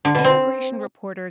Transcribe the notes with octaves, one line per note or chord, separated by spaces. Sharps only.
D3
B2
C4